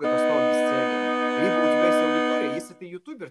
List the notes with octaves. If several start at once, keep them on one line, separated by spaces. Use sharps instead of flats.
B3 D#4